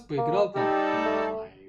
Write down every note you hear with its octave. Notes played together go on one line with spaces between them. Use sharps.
A#3
G3 D#4 G4 A4
A3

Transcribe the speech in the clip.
поиграл там, ну, не знаю,